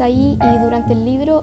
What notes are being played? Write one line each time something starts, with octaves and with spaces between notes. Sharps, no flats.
F1
F5 G#5